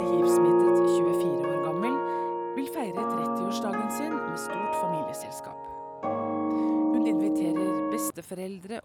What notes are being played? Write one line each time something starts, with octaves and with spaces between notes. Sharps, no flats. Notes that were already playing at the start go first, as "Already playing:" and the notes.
Already playing: A#2 F3 A#3 C#5
G#4
A#4
C#5
D#5
C#5
A#4
C#3 A#3
G#4
A#4
D#5
G#2 D#3 A#3 C#5
C#5